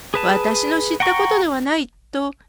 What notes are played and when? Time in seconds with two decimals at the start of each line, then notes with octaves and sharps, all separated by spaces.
0.14 G#4 B4 A5
1.00 F#5 G5 A#5 C#6